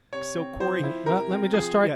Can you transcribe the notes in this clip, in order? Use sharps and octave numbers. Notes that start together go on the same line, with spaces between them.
C3 C#5
C4
F3 C5
E4
C3 A#4
C4
F3 G#4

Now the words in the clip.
So Cory, and, well, let me just start yeah.